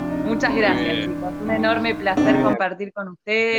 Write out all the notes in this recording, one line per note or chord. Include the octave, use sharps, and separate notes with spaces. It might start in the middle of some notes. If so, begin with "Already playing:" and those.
Already playing: D2 C3 F3 D4
D#4
C4
G#2 E3 D4
G#2 D#3
D4
C3 D#3 D#4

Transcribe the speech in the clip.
Muchas gracias, chicos. Un enorme placer compartir con ustedes.